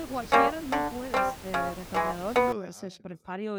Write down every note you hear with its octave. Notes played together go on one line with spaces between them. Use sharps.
G3 A#3 C#4
D3
G3 C4
C#3
E3 G#3
B3